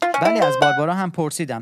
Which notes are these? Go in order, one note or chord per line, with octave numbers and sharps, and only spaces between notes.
F4
C#4
E4
C5
F#5